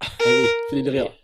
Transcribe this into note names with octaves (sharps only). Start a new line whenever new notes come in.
A#4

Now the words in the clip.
Eh oui, il fait des rires.